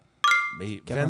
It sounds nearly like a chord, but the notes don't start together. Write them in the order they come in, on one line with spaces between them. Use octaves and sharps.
D6 F6 C7